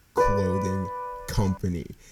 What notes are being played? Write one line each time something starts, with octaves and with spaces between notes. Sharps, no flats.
B4 D5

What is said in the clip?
clothing company.